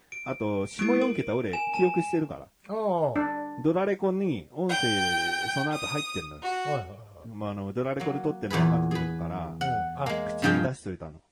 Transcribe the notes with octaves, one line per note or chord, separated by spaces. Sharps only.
D7
G#3 A#3 E4 D7
A#4
G#5 E7
A5 E7
D4
G5
D#6
F#4
F#3 A#3
E2 A#2 G#4 B4
G#4 B4
F#5
G#3 A#3
G2 C#3 F3 G#4 G5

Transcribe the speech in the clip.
あと、下4桁俺記憶してるから。おドラレコに音声でその後入ってんのよ。ーはいはいはまあ、あの、ドラレコで撮ってんの分かってるから、い。うん。あ、口に出しといたの。